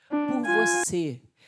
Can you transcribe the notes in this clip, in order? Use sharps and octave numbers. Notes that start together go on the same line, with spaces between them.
D4
F4 G#5